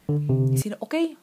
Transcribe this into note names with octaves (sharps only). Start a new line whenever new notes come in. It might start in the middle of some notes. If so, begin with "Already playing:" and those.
D3
C3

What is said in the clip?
Decir, ok,